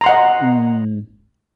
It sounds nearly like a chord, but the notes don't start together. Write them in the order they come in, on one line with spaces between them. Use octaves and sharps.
A#5 C6 F#5 D#5